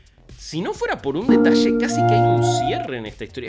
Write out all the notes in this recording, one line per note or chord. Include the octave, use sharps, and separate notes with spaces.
A#3 D4 A#4
A#2 F5